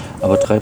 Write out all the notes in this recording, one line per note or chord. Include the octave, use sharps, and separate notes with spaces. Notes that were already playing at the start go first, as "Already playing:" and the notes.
C#5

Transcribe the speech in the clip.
aber treib